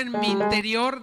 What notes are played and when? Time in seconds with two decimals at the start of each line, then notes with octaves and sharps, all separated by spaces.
0.14 G#3
0.28 G3
0.40 G#3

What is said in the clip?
en mi interior